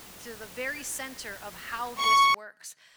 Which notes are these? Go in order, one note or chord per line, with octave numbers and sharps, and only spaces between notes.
C#6